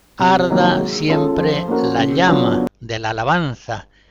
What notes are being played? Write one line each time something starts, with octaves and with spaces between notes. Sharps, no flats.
C3
D#3 F#3 A#3
G#3
C#4 F4 A4
F3
A#3 C#4 F#4 A#4
C#3
F#3 B3 D4 F4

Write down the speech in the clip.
arda siempre la llama de la alabanza,